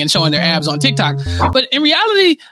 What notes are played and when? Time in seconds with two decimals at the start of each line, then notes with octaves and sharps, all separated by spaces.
0.16 D3
0.37 F3
0.60 D3
0.82 C#3
1.26 F2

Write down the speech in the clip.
and showing their abs on tiktok but in reality